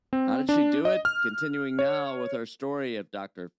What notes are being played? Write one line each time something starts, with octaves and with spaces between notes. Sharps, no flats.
C4
D4
D#5
F6
C#5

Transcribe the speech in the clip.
How did she do it? Continuing now with our story of Dr.